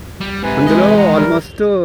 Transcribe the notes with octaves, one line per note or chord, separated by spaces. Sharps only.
G3
G#2 C3 B4 G#5
E3 G#3 D#5
F#5 A#5
G3 A#4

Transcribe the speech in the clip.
అందులో almost